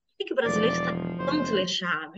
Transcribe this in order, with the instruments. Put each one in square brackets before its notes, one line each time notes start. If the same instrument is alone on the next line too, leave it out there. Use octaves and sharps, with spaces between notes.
[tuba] E1 [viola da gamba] F3 [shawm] D5
[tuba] F#1 [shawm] C5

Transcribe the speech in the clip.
que, que o brasileiro está tão desleixado?